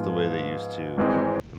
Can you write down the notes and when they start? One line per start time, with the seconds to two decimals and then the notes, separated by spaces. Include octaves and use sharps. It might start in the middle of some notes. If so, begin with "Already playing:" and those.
Already playing: G#2 F3 B3 F4
0.97 G#1 G#2 E3 G#3 C4